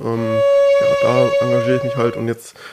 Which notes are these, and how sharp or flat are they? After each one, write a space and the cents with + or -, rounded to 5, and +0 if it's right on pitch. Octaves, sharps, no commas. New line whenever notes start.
C#5 +15